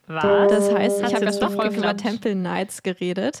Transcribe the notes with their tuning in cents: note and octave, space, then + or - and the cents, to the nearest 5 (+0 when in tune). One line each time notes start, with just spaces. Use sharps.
G3 +45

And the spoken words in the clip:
Was? Das heißt, Hat's ich habe schon doch voll über geklappt? Temple Nights geredet.